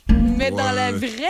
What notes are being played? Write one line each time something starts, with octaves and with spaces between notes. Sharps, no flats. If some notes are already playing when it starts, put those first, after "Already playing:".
A#3